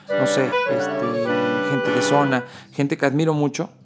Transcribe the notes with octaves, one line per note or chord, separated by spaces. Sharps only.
C#3 G3 D4 B4 D5
C#5
B4
C#3 G3 D4 A4 C#5
F#5
E5
D5
C#5
C#3 G3 D4 G4 B4
C#3 E3 G3 D4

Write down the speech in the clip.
no sé, este, gente de zona, gente que admiro mucho,